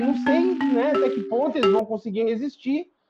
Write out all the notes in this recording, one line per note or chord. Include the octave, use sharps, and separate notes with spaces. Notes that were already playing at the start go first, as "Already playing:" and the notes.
Already playing: B3
C4
C#4
G4
G4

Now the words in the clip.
Não sei né, até que ponto eles vão conseguir resistir,